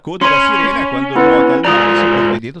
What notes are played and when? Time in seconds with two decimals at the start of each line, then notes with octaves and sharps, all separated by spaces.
0.21 C#4 C#5 B5 C6
1.15 B3 E4 B4
1.65 G#2 F4 D5 A#5 D#6